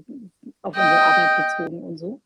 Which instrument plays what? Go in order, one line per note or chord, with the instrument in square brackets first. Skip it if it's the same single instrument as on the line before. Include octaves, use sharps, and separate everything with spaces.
[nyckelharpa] D#5 G5